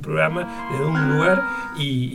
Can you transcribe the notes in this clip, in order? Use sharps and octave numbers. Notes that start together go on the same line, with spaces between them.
A#3 E4
C6
B3 C4 A#4 F6 F#6 G#6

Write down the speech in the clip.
programa desde un lugar y,